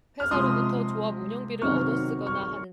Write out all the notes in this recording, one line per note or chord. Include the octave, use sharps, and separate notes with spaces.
F6
C3 F3 G#3 C6 D#6
C3 D#3 F#3 C4 D#4 C#6 F6
C#6 F6